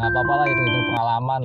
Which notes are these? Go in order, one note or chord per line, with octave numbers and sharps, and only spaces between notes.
F4 G6
E4 C6
E4 D7
D4 G7